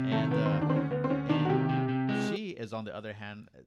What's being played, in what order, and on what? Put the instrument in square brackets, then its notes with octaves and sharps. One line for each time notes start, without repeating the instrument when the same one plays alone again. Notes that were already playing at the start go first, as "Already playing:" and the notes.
Already playing: [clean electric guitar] C3
[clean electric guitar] D#3 [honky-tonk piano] A3
[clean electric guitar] D#3 [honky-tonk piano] B3
[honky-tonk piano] C4
[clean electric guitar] D2
[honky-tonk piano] D4
[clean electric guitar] D2 [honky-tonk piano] C4
[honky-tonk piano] C#4
[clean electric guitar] D2 [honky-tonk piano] B3
[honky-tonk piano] C4
[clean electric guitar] D2 [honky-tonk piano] C#4
[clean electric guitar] D#3 [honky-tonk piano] D4
[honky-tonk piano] F#4
[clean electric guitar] C3 [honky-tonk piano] G4
[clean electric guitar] C3
C3
G#3